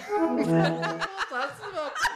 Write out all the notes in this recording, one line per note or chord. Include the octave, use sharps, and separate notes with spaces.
G#4
E4
B3
A3
E3